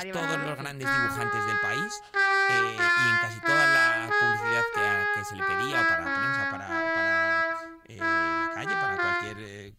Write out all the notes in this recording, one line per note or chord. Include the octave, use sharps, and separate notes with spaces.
C#4
C#4
G#4
G4
F4
E4
G#4
A#4
G#4
G4
E4
C#4
E4
E4
G4
F4